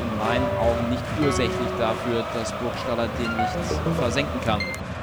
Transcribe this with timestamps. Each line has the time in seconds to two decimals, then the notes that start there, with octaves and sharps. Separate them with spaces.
0.25 G3
1.22 F#3
3.24 F6
3.39 F#5
3.55 F3
3.70 D#2
3.86 E3
3.98 B3
4.20 G#1
4.48 F2
4.60 C7